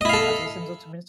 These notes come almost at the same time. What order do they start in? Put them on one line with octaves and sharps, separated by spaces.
D#5 E4 F5 A4